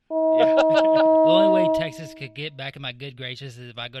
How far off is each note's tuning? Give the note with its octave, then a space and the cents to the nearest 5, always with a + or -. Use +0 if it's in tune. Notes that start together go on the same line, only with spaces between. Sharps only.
D#4 +35